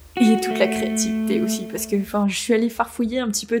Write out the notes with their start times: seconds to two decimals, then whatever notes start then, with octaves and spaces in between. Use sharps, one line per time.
0.17 F#4
0.51 A3